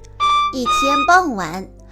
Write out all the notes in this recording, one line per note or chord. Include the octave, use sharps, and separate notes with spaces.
D6
D#6